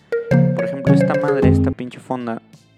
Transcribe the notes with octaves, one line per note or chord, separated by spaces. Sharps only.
A#4
C#3 F3 A#3 C5
C#5
C3 D#3 F#3 C#4 C#5
C5
C5
G#4
F#2 D#3 G#3 C4